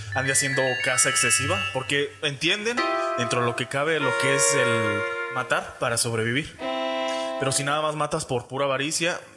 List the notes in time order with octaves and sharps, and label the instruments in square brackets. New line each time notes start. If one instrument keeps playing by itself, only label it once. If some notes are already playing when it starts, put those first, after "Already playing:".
[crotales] A6
B6
B6
G#6
F7
C#7
E6
F#7
E7
F7
F7
[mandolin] E4 F4 G4 D#5
[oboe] F4 [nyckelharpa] A#4 [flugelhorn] C#5
[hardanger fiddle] C4 E4